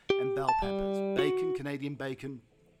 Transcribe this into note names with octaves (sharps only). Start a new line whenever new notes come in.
G4
A5
G3
F#4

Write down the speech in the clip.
and bell peppers, bacon, Canadian bacon.